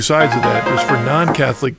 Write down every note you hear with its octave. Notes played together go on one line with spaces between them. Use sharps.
A#2 F5
G#5
G#3 G#5
F5
A#2 C5
F5
G#3 G#5